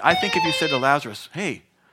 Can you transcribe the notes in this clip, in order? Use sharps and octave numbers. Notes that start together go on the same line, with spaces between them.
F#5
A#4
A5
C5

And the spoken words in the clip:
I think if you said to Lazarus, hey,